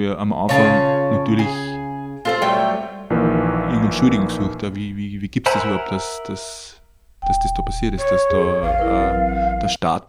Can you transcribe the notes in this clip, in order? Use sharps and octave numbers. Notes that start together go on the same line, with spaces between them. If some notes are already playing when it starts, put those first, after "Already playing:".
C#3 F4 C#5 A5
G#4
C4 F4 A4 C5
F#3 G3 A3 C#5 G5
A#1 A#2 D#3 E3 A#3 B4
A#4 C5 E5 F#5 G#5 B5
D#1 G5
C#5
E2 G#4
A1 F5
E4 A#4 B4
F#3 C4 A6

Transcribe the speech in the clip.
ja am Anfang natürlich irgendeinen Schuldigen gesucht. Wie, wie, wie gibt es das überhaupt, dass, dass, dass das da passiert ist, dass da äh, der Staat